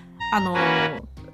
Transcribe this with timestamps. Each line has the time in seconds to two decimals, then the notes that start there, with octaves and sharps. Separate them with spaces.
0.20 A#5
0.54 A#3 C#4 F#4 B4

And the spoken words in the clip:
あの、